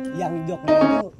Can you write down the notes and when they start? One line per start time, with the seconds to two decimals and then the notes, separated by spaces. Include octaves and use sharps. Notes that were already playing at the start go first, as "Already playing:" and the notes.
Already playing: C4
0.68 D#4
0.81 C#4